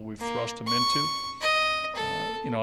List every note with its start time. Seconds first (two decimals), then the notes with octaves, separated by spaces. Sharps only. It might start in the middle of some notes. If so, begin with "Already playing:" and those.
0.20 A#3
0.67 C#6
1.41 D#5
1.96 A4